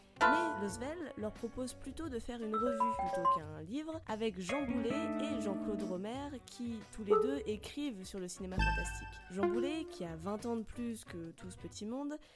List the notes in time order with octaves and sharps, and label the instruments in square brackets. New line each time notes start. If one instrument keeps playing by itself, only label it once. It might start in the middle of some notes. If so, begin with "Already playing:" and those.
[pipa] A3 E4 F4 B4
[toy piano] E6
C#5
B5
G5
C#5
C6
[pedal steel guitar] C#5 D#5 F5 C#6
A#3 C#4
A3 D4 D#4 E5
[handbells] G#4 A4 D#6 E6
[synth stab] G#1 A5 G6 E7
F4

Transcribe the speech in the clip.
Mais Losvel leur propose plutôt de faire une revue plutôt qu'un livre avec Jean Boulet et Jean-Claude Romer qui tous les deux écrivent sur le cinéma fantastique. Jean Boulet, qui a 20 ans de plus que tout ce petit monde,